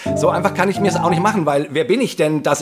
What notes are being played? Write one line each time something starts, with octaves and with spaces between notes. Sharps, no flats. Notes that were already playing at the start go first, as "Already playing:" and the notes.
G2 D3 E5
D#5
D5
D#5
A2 E3 F5
F#5
A5
G#5
G5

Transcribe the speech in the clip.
So einfach kann ich mir es auch nicht machen, weil wer bin ich denn, dass